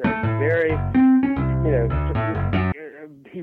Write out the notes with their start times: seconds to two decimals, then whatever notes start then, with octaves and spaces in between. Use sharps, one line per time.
0.04 A3
0.23 A2
0.69 F#1
0.94 C4
1.23 C#4
1.36 C2
1.90 D2
2.15 A2
2.35 F#1
2.53 F#2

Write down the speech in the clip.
a very you know, he